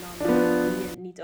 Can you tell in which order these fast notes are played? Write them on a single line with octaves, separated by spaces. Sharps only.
D4 F3 B3